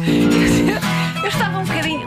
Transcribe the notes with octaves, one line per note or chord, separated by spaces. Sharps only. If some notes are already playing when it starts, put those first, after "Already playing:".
A#1